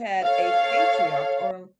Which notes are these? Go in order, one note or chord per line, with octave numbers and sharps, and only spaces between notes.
A4 C#5 F5